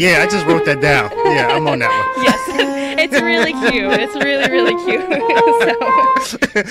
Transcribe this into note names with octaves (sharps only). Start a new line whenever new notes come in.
G#4
G#4
A#4
C5
C5
C#4
A#3
C4
G#4
F4
F#4
A#4
C5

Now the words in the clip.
Yeah, I just wrote that down. Yeah, I'm on that one. yes, it's really cute. It's really really cute. so